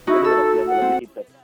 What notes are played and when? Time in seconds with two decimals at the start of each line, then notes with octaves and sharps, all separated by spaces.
0.07 D#4 E4 F#4
0.24 A4 E6
0.68 F#5
0.81 C4